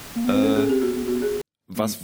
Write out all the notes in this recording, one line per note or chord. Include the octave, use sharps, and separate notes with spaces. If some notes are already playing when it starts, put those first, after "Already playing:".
A#3
B3
C4 B4
C#4 A4
C#4 G#4
C4 G4
B3 F#4
B3
B3 F#4
G#4